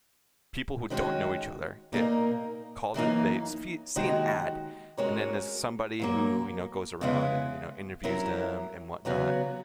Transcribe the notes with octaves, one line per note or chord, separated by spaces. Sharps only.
D#3 G#3 C#4 F#4 C#5
A#2 A#3 D#4 A#4
F#2 E3 A#3 D#4
D#2 D#3 G#3 D#4 F#4
G#3 C#4 F#4 A#4 C#5
A#2 F#3 A#3
C#3 G#3 B3 E4
F#3 C#4 E4 A#4
E2 C#3 F#3 B3 F#4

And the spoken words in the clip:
people who don't know each other get called it they see an ad and then there's somebody who you know goes around and you know interviews them and whatnot